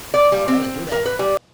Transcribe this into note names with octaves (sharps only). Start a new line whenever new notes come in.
D5
G3
C4
A#4
B4
G3